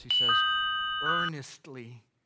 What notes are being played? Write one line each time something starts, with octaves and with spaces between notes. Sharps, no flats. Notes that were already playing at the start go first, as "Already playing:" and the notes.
F#7
D#6 G6
D#6 F#6